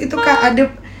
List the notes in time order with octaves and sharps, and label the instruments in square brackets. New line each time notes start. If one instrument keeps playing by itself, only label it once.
[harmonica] A#4